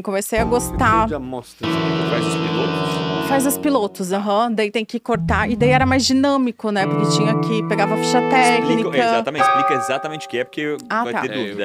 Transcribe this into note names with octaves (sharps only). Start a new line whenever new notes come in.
C2 F3 D#4 G4
A1 G2
F#2 D3 E3 A3
E3
E2
G#3
D3
F#2
D3 E3
B3 A4
G4 C#5 G5 D#6